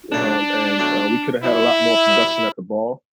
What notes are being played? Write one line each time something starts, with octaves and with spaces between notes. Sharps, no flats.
C#3 F#3 A3 D4
B2 F#3 A3
B2 F#3 B3 E4
B2 G3 B3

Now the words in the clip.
um, and uh, we could have had a lot more production at the ball.